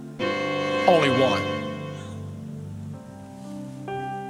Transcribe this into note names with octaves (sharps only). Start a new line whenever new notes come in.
G2 F#4 C5